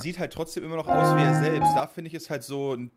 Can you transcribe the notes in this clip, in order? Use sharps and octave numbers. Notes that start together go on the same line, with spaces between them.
D#3 C4 F4 F5
G#5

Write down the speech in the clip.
sieht halt trotzdem immer noch aus wie er selbst. Da finde ich es halt so.